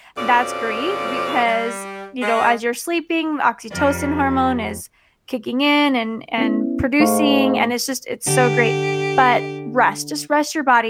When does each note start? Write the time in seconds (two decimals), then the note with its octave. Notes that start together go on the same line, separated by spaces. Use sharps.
0.17 F2 B2 F3 C#4 D5
1.46 G3
2.22 G#3
3.71 F2 G3 A#4 D5
6.38 B3 C#4 E4
7.00 G#2 A3 F5 C#6
8.27 D3 G4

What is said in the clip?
that's great because you know, as you're sleeping, oxytocin hormone is kicking in and and producing and it's just it's so great. But rest, just rest your body.